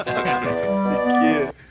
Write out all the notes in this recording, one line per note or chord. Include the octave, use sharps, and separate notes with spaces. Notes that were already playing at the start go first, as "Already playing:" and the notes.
B2 C5
B3
E2 D5
G3
B2
B3
E2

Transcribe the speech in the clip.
e que